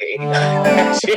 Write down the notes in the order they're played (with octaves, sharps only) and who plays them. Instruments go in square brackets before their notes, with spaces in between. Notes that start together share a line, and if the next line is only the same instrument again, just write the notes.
[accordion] D3
G3
[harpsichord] A3 C4 [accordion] D4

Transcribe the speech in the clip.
an 89 last year.